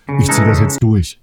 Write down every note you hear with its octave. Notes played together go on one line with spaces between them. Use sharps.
C#3
E3 G#3 D#4 A4
C#3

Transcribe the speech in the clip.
ich ziehe das jetzt durch.